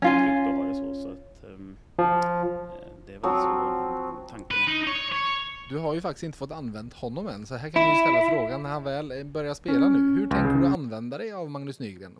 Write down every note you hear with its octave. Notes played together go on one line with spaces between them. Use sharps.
C#4 F4 G#5
F3
F3 F#3 C4
B4
D#4
C#5
C#5
E4
C#4
C#2
C#3